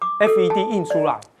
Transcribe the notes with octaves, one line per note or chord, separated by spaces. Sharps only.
D6
A4
A5
D5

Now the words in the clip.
，FED 印出来，